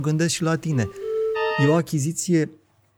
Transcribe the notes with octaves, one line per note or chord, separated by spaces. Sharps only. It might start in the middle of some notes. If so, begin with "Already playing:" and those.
G4
A4
D#5 A5 A#5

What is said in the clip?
gândesc și la tine, e o achiziție